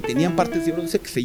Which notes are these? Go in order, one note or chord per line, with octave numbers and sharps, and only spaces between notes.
A4
C#4
E3
A#3
E4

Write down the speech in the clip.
tenían partes de oro, dice que se